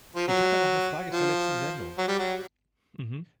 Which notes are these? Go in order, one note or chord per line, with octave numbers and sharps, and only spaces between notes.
F3
F#3
F3
F#3
G3
F#3